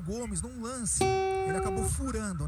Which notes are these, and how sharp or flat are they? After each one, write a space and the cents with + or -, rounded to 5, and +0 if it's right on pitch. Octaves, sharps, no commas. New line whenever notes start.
G4 -40